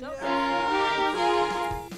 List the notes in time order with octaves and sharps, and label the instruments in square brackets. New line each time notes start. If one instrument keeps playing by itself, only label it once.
[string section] C#4 F4 [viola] A#4
[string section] D#4 G4
[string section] F4 G#4 [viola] A#4